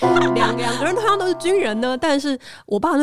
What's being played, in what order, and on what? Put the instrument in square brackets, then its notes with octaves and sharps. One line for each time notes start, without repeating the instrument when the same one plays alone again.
[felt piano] C3 C4 F4 F#4 F#5 B5